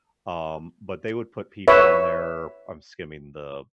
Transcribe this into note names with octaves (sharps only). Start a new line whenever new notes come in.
B4 C#5 E5